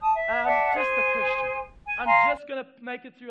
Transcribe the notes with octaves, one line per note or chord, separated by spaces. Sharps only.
A5 D#6
E5
D5 E5 F#5 A5
G#4 C5 G#5
G#5
F5 G#5 A#5 C6